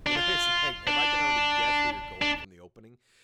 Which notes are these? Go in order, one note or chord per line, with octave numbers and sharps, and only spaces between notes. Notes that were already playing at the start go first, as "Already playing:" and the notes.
D4
F4
D4
D4